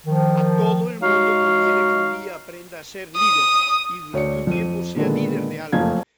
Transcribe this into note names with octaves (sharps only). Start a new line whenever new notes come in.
D#3 F3
G#3 D#4 F#4 C#5 F5
D#6
D2 C#5 D5 C#7
F2 D#7
A#2 D3 D#3 G#3 B3 A4
F#1 F2 A3 F5 G#6